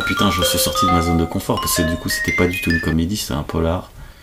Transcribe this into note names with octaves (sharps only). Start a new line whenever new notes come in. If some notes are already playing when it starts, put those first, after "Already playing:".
F6
D6
C5
D#6
F#5
C6
D#5
A#6
C7
D#7
A6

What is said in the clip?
Putain, je suis sorti de ma zone de confort parce que du coup c'était pas du tout une comédie, c'était un polar.